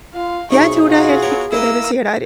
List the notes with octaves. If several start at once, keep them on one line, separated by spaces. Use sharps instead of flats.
F4 F5
B1 C3 D#4 G#4 C#6
F4 F#4
B3 A#4 C#5
A#3 E4 B4 D#5 E6